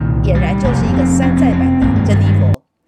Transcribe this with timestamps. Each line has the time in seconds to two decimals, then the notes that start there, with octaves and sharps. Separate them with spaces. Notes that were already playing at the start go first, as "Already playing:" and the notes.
Already playing: C2 A#2 D#3
0.35 G3
0.64 F1 F2 C3 A#3
0.94 C4
1.22 C#4
1.37 C4
1.53 C4
1.81 G#1 G2 A#3
1.95 G#3
2.11 G3
2.26 D#3